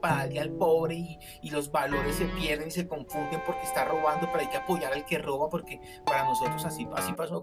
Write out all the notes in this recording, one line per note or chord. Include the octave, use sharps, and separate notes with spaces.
C#3 E3
E1 G#2 E3 F#3 B5 G#6 A#6
C5 G5
A5
D#3
F#2